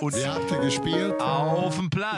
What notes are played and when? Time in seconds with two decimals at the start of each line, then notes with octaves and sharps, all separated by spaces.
0.13 C#5
0.24 F#2
0.36 A#4
0.51 C#5
0.58 C#3 B4
0.76 G#4
0.93 D#4 A#4
1.10 C#5
1.27 D#3 B4
1.49 C#5
1.61 D#3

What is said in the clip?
und Wie habt ihr gespielt? auf dem Platz.